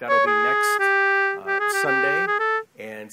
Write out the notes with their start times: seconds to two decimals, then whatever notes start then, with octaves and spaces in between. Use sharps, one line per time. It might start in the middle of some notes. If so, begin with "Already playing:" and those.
0.09 C#5
0.27 G#4
0.79 G4
1.47 G4
1.60 G#4
1.73 G4
1.86 G4
2.27 G#4
2.39 A4